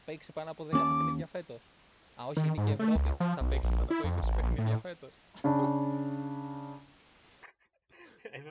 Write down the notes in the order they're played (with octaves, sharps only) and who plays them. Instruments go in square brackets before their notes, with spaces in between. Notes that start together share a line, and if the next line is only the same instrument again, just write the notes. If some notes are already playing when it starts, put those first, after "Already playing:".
[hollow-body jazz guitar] D#2 C#4 A5 [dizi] D6
[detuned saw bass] D#3
G#2
A3
C#2
F3
B1
A#1
E4
F2
A1
A#1
A2
[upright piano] C#3 D4